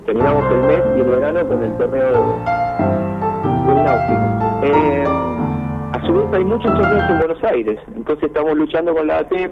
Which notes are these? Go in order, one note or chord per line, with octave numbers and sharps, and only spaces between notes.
C2 C3 F3 A4 A5
C5 C6
C5 C6
A2 F3 C4
A#1 A#2 F3
A#1 A#2 F3 A#3 A4 A5
F5
G2 E3 G3 C4 E5
A4 A5
E2 C3 E3 A#3 G4 G5
G4 G5
E5
F5
A1 A2 G3 A#3 F4 F5
A4 A5
F2 E3 A#3 F4 A#4 A#5
D5 D6
E2 D3 A3
F2 D3 A3 C4 F4
F1 E2 E3 G3 E5 E6
F5 F6
G5 G6